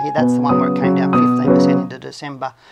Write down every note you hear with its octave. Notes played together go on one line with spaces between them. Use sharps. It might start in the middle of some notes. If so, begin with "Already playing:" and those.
Already playing: G#5
B2 B3
C#3 F#3 B3 D#6
C#3 F#3 C#4
B2 B3 D#6
C#3 F#3 B3